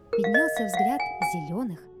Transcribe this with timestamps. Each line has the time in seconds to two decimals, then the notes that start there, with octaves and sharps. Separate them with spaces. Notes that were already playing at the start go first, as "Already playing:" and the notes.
0.13 A#4
0.24 F5
0.34 D#5
0.57 F5
0.74 F5
0.77 F#5
1.00 G#5
1.22 G#5